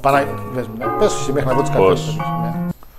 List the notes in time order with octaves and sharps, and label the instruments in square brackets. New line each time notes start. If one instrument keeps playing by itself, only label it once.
[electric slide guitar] G#2 [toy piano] G#4 B4 E5 A5
[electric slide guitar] A#2
[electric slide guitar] B2 [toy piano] D4 F#4 A4 C#5 F#5
[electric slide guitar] C#3
[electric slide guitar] D3 [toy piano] D#4 G4 C5 F5 A#5
[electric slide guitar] D#3
[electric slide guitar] E3 [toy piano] C5 F5 G#5 C#6
[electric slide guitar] F3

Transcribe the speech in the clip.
Πανα... Πες μου, ναι. Πες εσύ μέχρι να βρω τις Πώς. καρτέλες. θα δείξω, ναι.